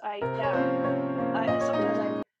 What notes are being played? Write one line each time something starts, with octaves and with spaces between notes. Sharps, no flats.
C3 A#4
C#5
F3 A#3 C4 C#4 C5
C3 C#4 C#5
F3 A#3 C#4
A#2 D#5
C#5
D#4 D#5
G#3 C#4